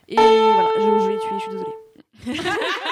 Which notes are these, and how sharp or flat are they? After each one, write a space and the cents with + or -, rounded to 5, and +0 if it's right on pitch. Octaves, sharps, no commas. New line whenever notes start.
A4 +5